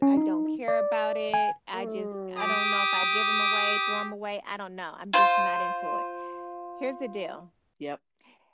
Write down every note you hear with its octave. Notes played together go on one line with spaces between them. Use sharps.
C#4
D#4
D5
G#5
G4 D6 D#6
F4 C5